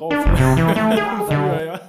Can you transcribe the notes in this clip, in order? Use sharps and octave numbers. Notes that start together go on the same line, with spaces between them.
D4
F#1
C3
E3
A3
G#4
D3